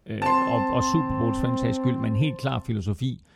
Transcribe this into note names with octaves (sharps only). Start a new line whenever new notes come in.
C4 A5 C6